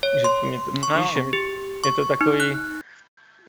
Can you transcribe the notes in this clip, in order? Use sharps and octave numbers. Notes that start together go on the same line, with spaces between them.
C#5
C6
C#6
G4
C#6
D#4
F#6